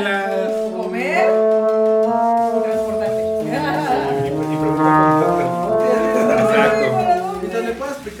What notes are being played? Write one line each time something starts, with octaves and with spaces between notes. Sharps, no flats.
A3
F#3
A3
A3
A#3
A3
D#3
C#3
D#3
D#3
F3
A3
F#3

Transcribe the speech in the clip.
chelas. Comer y transportarte. Y, y preguntar cuando estás perdido. Exacto. mientras le puedas explicar.